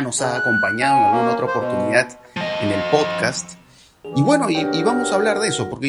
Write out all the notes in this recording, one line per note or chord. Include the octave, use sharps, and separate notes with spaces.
C#3
F#6
C#4
A#3
C5
B2
F3 D#5
D3 E3 G#4
G2 D4 F#4 A#4 C#5 G5